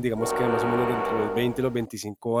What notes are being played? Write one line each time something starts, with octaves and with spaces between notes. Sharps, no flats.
C2 G2 B2 F#3 F#4 A#4